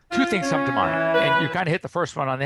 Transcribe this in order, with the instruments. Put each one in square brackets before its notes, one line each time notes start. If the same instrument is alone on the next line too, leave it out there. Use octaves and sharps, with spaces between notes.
[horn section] F4
C#4
E3
B4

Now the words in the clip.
Two things come to mind, and you kind of hit the first one on the